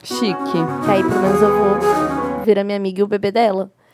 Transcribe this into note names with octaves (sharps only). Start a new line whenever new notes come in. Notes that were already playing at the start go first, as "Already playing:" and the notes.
B3 F#4
C#4 F#4
C#4
B3 F#4
B2 C#4
D#4
B2
E4
F#3
F#4
D#2 G#4
B3
F#3
F#3 G#4
D#2 D#4
C#4
B3
C#4